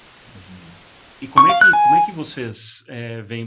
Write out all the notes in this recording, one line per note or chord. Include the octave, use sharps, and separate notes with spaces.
C#6
F5
F#6
G#5